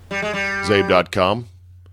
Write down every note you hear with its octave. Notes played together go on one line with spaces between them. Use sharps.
G3
G#3
G3